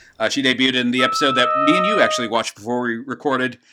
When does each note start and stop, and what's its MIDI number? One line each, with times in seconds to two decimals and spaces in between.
0.98 1.95 88
1.41 2.29 75